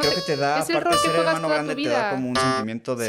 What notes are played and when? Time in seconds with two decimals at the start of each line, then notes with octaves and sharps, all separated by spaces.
0.03 C#5
0.93 D5
2.36 C3